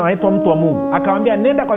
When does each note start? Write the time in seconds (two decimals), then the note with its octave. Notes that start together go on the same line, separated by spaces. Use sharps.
0.18 D#4
0.72 C#4
1.27 C#4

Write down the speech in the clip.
anaitwa mtu wa mungu. Akamwambia nenda kwa